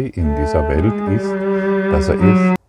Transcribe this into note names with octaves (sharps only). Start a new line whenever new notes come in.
A3
G#3
G3
F#3